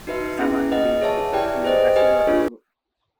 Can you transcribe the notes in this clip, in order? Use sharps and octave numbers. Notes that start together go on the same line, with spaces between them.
D#4 F#4 B4 E5
C#4 E4 G#4
G#4 B4 D#5 F#5
G#4 C#5 E5 A5
E4 G4 B4 D5 G5
G#4 C5 D#5
G4 B4 D#5 G#5
D4 F4 G#4 C#5